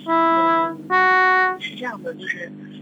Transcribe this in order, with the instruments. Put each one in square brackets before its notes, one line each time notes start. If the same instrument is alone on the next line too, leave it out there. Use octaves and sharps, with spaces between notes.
[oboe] E4
F#4